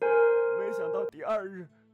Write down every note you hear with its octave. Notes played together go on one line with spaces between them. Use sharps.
A#4 C5 G#5